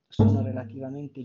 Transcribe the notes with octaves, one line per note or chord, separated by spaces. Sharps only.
G#2 A3 A#3